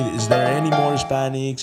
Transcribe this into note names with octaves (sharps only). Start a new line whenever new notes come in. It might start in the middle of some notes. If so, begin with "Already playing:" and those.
Already playing: E3 E5
G#3
D#5 F5
E3
E3 F5 G5